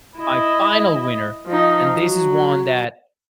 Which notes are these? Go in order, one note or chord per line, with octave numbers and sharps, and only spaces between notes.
E4 D#5
F3 D#4
F#3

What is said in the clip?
my final winner. And this is one that